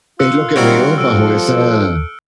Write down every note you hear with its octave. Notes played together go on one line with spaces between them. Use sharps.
F4 E6 F#6 C#7
D#3 F#3 G3 C4 E6 F6 D7
F3 A4 E6 D7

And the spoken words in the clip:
es lo que veo bajo esa,